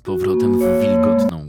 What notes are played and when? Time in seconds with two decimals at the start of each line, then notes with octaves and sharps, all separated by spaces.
0.07 F#4
0.34 A#3
0.61 C#5
0.87 A#3
1.14 G#3